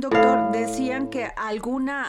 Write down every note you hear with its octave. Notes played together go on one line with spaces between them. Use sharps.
A2 F5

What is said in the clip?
doctor, decían que alguna